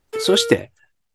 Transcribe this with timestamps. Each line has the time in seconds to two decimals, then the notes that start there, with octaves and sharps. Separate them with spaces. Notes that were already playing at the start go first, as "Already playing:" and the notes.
0.13 A4
0.26 A#4